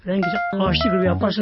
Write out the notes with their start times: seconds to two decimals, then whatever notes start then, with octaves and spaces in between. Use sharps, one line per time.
0.23 F5
0.35 F5
0.53 G3
0.66 D#2
0.81 E5
1.05 F#2
1.21 G#3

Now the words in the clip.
ben gece açlık grevi yaparsa